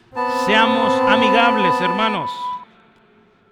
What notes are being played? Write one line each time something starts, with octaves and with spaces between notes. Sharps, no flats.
B3 C4 A5 B5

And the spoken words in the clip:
Seamos amigables, hermanos.